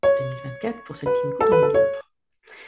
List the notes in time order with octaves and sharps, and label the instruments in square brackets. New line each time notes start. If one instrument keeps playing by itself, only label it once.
[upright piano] C#5
B4
A4
B4
A4
C#5